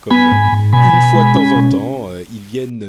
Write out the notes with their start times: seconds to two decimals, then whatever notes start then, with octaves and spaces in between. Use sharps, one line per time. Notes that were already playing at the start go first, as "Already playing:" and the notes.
0.10 B3 G#5 B5
0.32 G#2
0.52 G#2
0.73 B2 G#5 B5
0.93 B2
1.14 G#3
1.34 C#4
1.55 B2